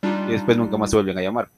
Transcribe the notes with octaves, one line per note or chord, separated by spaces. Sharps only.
G3 D4 D#4 F4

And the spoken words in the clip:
y después nunca más se vuelven a llamar.